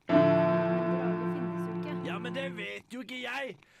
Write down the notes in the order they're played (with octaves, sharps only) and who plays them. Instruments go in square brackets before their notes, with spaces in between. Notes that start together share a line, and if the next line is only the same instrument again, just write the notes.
[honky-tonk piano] A2 D3 [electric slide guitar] F3 [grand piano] E5